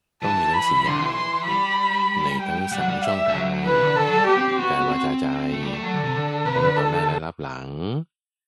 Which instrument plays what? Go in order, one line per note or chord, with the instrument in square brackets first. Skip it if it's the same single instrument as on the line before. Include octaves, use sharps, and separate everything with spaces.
[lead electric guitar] E3 [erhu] A5
[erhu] B5
[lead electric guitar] D3 [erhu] C6
[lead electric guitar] E3
[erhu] C6
[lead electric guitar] G3 [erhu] B5
[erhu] G5
[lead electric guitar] G3 [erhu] F#5
[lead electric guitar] F#3
G3
[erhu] E5
[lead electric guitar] G3
F#3
[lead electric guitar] E3 [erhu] B4
[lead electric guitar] C3
D3
[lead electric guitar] D3 [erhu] A4
[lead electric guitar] F#3
G3
[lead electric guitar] B3 [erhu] G4
[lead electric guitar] C4
C4
[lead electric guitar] B3 [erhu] F#4
[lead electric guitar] B3
C4
A3
G3
A3
[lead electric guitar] F#3 [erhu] A4
[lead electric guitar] D3
C3
D3
[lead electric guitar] C3 [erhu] B4
[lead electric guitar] D3
[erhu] A4